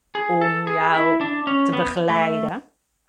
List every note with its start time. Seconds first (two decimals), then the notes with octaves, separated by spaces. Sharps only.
0.15 G#4
0.41 A4
0.67 G#4
0.94 E4
1.21 D4
1.47 C#4
1.73 B3
2.09 A3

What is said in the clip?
om jou te begeleiden.